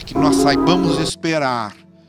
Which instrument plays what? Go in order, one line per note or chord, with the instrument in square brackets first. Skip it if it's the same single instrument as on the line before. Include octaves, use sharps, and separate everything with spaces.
[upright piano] D#2 C#3 F#3 [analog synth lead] E4
[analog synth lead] F#4
G#4
D#4
E4
[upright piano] C3 E3 [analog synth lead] G#4
[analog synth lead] F#4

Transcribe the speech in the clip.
que nós saibamos esperar,